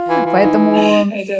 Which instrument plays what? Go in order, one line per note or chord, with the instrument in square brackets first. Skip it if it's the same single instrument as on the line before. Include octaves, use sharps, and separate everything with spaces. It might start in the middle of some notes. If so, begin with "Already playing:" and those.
Already playing: [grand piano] F4
[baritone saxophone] E3
E3
[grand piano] D#4